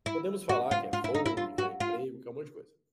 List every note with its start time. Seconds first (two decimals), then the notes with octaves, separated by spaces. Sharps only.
0.06 E4
0.49 F#4
0.71 F4
0.93 F4
1.04 E4
1.15 D#4
1.26 E4
1.37 F4
1.58 F#4
1.80 F4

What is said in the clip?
Podemos falar que é fome, que é emprego, que é um monte de coisa.